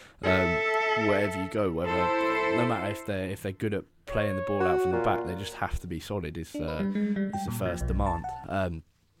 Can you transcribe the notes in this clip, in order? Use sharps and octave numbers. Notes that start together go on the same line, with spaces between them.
A4 E5
E4 A4 C5
C#5
F#4
A#2 F4
D4
B4
G3
G#3
G3
G5
A#2
F3
B1
A5
F#5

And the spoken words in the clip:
um, wherever you go, whether no matter if they if they're good at playing the ball out from the back, they just have to be solid. Is uh, is the first demand. Um,